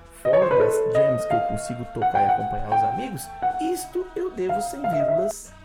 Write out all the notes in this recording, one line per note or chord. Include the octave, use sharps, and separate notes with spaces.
D#5
C#5
C5
B4
A4
D#5
F5
F#5
G5
F#5
G5
F#5
F5
F5
E5
D#5
E5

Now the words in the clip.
fora as jams que eu consigo tocar e acompanhar os amigos, isto eu devo sem vírgulas